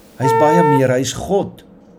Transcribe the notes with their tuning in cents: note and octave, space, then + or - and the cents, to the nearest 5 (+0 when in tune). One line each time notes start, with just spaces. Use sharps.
A4 +45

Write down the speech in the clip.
Hy's baie meer, hy's God.